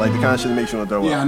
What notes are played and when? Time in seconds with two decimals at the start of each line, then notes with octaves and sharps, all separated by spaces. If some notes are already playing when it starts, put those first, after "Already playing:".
Already playing: A2 B3
0.39 F4
0.48 G#4